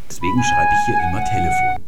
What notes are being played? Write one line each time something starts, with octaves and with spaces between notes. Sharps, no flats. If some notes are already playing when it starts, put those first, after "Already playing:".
B5
G#5
G#5
F#5
F#5